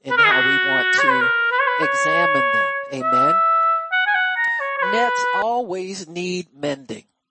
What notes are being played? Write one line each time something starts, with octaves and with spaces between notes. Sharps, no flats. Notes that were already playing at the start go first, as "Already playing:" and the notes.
B4
A#4
G#4
F#4
C#5
B4
A#4
B4
C#5
B4
C#5
E5
F#5
G#5
F#5
A#5
C#5
C#5
B4